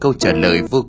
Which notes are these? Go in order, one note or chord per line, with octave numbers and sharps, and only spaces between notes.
A#3 E4 A#4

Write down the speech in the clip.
câu trả lời vô